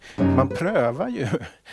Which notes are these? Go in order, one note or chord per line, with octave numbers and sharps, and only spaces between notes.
F#2 C3 C#4 D#4
B4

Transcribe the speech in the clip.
Man prövar ju.